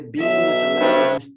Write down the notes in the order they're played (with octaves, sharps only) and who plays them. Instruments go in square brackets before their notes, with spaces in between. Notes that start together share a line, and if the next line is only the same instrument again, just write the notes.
[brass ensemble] B1 [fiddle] E5
[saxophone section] G2 [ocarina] C5